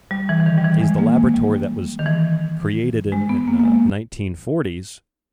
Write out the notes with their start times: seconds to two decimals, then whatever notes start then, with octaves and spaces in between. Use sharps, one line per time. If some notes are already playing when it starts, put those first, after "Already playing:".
0.11 G3
0.29 E3
0.40 E3
0.46 D#3
0.58 G3
0.64 E3
0.81 G#3
0.99 A#3
1.16 G#3
1.34 G3
1.99 D#3
2.06 E3
3.12 G#3
3.29 B3
3.48 A#3
3.60 A#3
3.65 G#3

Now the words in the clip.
is the laboratory that was created in, in uh, the 1940s,